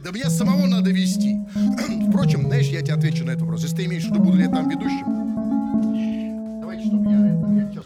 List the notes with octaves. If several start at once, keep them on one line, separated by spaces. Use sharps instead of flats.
E3
G#3
F#3
G#3
G#3
C4
A3
A3
G#3
F#3
D#3
C#3
C#3
D#3
E3
A3
G#3
F#3
C4
C4
C#4
C#4
A3
A3
C#4
A3
G#3
G#3
E3
G#3